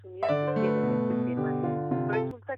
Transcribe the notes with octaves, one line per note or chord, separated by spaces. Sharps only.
E5
D3 D5
C5
A3
B4
B2
B2
D3 G4
D3 F4
C3 F4
A4